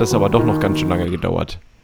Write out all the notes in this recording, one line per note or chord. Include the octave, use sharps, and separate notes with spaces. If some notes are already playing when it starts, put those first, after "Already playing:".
Already playing: F#3 B4
D#2
D#3
D#2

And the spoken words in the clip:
das aber doch noch ganz schön lange gedauert.